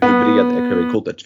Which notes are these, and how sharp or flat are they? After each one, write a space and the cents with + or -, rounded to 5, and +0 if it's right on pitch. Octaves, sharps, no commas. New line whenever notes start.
B3 -15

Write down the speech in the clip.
Hur bred är Craven Cottage?